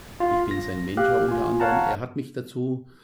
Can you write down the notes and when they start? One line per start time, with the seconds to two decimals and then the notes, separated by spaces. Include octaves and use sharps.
0.20 F4
0.51 A#6
0.97 G4 F5 F#6
1.28 F4 G#5
1.60 C#5 F5 F#5 A5 A#5